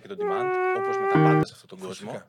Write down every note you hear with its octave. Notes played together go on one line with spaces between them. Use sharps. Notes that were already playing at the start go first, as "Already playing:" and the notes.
G#4
G4
F#4
G4
D#3